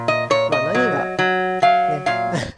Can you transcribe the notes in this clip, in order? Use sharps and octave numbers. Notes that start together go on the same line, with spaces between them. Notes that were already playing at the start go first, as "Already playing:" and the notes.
Already playing: A#2
D#5
A#2 C#5
D#5
F#3
F#3
F#3 F5
A#2 F5